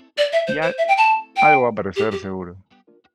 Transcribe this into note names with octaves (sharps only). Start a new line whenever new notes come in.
D5
E5
C5
C5
E5
G5
A5
G5
G4
G4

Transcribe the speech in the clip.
Y al- algo va a aparecer seguro.